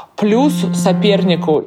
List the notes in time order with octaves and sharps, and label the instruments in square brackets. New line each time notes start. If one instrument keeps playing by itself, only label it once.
[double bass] F3